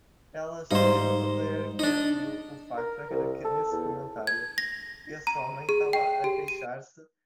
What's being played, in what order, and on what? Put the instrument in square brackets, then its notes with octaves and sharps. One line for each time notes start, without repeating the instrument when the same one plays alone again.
[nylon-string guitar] G#2 G3 F5 [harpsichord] D#4 C5
[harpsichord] D4 D#4
[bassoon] A#4
C2
A4
E2
[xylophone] G#6
A#6
A#5
G#4
G5
G4
D#7